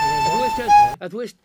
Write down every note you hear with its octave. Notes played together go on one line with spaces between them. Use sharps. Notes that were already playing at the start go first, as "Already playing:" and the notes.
Already playing: A5
G#5